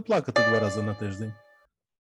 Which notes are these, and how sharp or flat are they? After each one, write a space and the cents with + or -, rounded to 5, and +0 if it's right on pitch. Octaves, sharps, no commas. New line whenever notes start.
G#4 +0 D5 +0